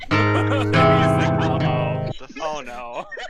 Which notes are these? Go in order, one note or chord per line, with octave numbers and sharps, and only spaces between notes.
G#2 A#4 A5
E2 C3 C4
D#3